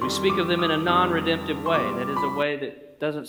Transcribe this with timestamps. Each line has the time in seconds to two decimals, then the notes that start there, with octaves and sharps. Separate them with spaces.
0.01 F2 D#3 G3 C6
0.30 D6
0.59 D#6
0.87 F2 D#3 G3 D#6
1.66 C6
1.74 B2 G3 D6
2.16 B5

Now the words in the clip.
We speak of them in a non redemptive way, that is, a way that doesn't